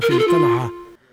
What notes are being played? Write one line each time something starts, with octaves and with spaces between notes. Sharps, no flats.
A#4
F4
A4
F4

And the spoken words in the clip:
في القلعة